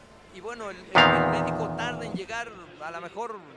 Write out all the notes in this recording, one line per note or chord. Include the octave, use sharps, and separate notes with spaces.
E2 A#2 D#3 B3 C4 F5